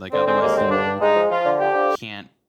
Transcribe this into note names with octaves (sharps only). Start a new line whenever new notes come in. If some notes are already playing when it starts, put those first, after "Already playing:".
D3 C4
G#3 C4
D#2 A#3
D3 C4
G2 D4
G2
G#3 D#4
F3
F3 F4
D3
F3 G4
D3